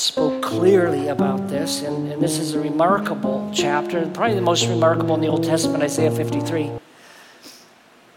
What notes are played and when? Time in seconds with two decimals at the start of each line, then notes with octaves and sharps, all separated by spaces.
0.17 C4
0.51 A2
0.85 F#4
1.19 G3
1.54 C#4
1.88 D3
2.21 D#3
2.55 D#3
2.89 G#3
3.24 G#3
3.58 F4
3.92 F#3
4.27 A#2
4.61 A#2
4.95 E3
5.29 E3
5.63 C#4
5.98 A#2
6.32 D4